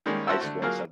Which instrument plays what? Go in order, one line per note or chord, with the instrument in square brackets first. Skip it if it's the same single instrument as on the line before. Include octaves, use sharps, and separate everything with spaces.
[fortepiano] D#3 G3 G#3 A#3 C#4
E4 F#4 C5 A5 E6
D3 A3
F#3 A#3 F4 G#4 A#4